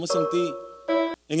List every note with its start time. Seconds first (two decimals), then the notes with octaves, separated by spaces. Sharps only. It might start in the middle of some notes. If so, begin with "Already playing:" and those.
0.10 A#4 C#5 C#6
0.89 E4 C#5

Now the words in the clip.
me sentí, en